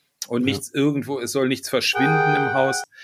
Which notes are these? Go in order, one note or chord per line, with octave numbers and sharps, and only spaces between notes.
G4 G#4 A#4 F#5 G5